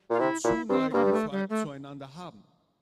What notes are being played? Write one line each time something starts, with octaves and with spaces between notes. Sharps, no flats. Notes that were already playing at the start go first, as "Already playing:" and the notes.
A#2 F4
C3 E4
A#2 E4
G2 C4
C4
G2 A#3
G3
A3
G3
A3